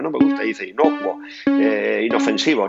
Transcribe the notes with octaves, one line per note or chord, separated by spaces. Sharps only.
C#4
D4
C#4
C#4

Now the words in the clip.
no me gusta. Dice inocuo, eh, inofensivo.